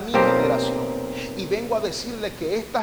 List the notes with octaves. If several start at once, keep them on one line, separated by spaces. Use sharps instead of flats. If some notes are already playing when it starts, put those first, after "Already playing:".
B1 A#3 C4 G4 C5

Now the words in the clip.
mi generación. Y vengo a decirle que esta